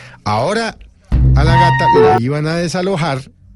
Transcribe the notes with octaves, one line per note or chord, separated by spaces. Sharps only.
B1 C3
C3 C4 A#5
F3 F#4 A4